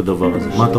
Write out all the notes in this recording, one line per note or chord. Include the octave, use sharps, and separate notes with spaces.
C4
A#3
G#3
G3 C#4 G4 A#4 F5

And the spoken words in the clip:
הדבר הזה. מה אתה